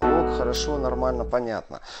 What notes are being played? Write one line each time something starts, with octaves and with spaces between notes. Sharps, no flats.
A#1 G#2 D3 B3 D#4 F#4 A4